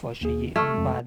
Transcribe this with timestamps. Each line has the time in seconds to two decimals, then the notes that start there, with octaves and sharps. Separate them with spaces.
0.21 D#2 A#3 G#4
0.56 A3 C#6 F6 G#6
0.74 F2 G#3